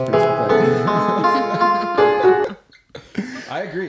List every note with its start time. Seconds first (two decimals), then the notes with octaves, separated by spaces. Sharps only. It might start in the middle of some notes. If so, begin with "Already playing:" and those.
Already playing: C3
0.13 E3 G#4
0.50 B3 A4
0.87 G#3
1.24 F4
1.61 F4
1.98 D4 G#4
2.24 F#4